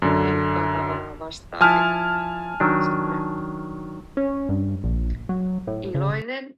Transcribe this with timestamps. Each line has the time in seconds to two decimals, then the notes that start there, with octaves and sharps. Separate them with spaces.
0.02 F#2 D3
1.61 F3 E4 G#5 A5 F6
2.60 D#3 F#3 D4
4.17 C#4
4.49 G2
4.84 A#1
5.29 F#3
5.67 A2
5.95 C#3